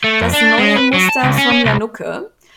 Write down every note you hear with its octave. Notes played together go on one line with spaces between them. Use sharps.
A3
F2
D4
G#3
B4
F#3
A5
C#2
C#4
C#4
C2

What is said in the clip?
das neue Muster von Janucke.